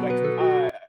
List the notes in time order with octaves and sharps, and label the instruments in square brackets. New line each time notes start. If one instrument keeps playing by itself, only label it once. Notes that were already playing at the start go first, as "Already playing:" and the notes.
Already playing: [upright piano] B2 F#3 B3
[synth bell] B4
A4
F#4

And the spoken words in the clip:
Like, uh,